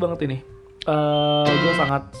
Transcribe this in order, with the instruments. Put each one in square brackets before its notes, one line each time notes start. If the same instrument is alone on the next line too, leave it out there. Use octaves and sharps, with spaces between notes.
[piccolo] F#5
G7
[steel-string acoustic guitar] F3 E4 [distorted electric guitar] C5 [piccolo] B6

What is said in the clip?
banget ini. Uh, eh, gue sangat